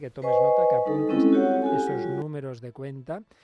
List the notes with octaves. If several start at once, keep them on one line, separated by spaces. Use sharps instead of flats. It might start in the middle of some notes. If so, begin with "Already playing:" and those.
B4 C5 D#5 G#5 C#6
G3 D#4 A4
G3 G#3 C4 C#4 E4 A4
F#4 G4 C#5 F#5
F#4 G4 A4 G#5
G3 F4